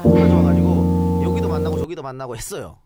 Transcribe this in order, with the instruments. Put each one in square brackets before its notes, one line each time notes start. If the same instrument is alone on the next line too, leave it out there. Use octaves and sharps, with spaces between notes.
[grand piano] F2 D#3 A#3 D4